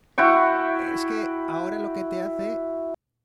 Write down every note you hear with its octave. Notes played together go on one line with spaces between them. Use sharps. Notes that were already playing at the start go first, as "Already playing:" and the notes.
E4 F#4 G5 C#6